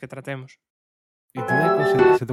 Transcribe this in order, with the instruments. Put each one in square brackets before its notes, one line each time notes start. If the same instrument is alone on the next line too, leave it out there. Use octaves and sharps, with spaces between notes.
[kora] C4 A4 B4
[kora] F#3 A3 D4 [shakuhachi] G#5 [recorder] G#6
[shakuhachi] G4 [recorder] E6
[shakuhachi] G4 [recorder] A6
[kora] D#3 B4 [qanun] F#4 [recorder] A5